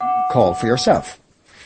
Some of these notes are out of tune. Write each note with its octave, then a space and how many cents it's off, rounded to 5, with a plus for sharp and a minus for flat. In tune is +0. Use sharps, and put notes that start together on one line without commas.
F#5 +0 D6 +0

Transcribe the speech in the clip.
call for yourself.